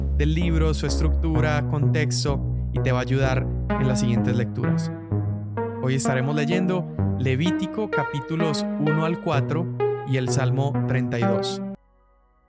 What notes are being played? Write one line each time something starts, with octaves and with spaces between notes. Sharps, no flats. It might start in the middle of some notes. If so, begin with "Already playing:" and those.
Already playing: C#2
C#2
C#2
B2
B2
B1
B2
B1
G#3
G#2
E3
G#2
A#3
A#3
D#3
G2
D#4
A#4
G#3
A#4
B2
G#4
B2
B2
G3